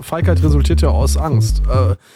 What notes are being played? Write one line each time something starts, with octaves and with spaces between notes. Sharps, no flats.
F2
C#2
D2
C#2
A2
G1
F#2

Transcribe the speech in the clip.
Feigheit resultiert ja aus Angst. Äh,